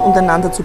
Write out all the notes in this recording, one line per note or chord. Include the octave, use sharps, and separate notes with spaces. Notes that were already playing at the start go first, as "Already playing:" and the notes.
Already playing: F#3 B3 F#4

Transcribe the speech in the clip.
und einander zu